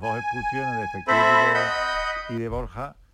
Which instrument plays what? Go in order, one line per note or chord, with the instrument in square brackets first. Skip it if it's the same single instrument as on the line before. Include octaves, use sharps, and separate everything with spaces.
[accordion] G#5
[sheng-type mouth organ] C4 A4 C5 [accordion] E5 B5
[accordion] D#5 [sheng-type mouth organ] F#5 B5 G6